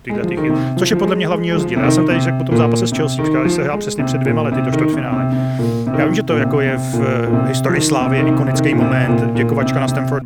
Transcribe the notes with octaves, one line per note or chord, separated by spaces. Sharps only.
G#3
F3
D#3
C3
F3
F3
G#3
G#3
G#3
F3
C3
D#3
C3
A#2
C3
D#3
F3
G#3
C3
A#2
C3
D#3
C3
C3
C3
A#2
C3
D#3
C3
A#2
C3
C3
A#2
A#2
C3
F3
D#3
C3
D#3
C3
C3
D#3
A#2
C3
C3
A#2
A#2
C3
C3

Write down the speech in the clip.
Tyhle těch, což je podle mě hlavní rozdíl. Já jsem tady řekl po tom zápase s Chelsea, když se hrál přesně před dvěma lety, to čtvrtfinále. Já vím, že to jako je v eh, historii Slávy ikonický moment, děkovačka na Stamford